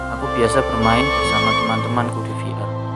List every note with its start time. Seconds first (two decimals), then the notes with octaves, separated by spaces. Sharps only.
0.22 A4 D5
0.82 C#6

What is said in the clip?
aku biasa bermain bersama teman-temanku di VR.